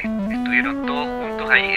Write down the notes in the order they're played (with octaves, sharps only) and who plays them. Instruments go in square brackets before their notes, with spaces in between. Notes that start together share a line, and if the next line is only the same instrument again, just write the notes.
[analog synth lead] A3
G3
A3
B3
C#4
B3
B3
A3
G3